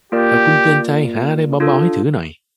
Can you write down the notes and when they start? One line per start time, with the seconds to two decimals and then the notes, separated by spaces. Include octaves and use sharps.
0.12 A#3 F4 G4 A#4 D5
1.60 D4 F4 A4